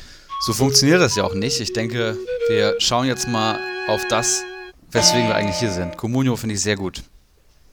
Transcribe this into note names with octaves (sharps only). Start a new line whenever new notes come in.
C#6
G#4
A4
B5
A#4
F#4
B4
A#4
F#4 G#5
F3 D4 D#4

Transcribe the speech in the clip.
so funktioniert das ja auch nicht. Ich denke, wir schauen jetzt mal auf das, weswegen wir eigentlich hier sind. Comunio finde ich sehr gut.